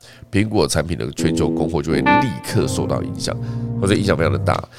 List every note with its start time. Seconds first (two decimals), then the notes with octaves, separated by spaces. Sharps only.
1.18 E2
1.90 C2
2.06 D4
2.50 F1 G2 B2 D#3 C4
3.14 A#1 C3 A#3
4.14 F#1 C#2 G2 D#3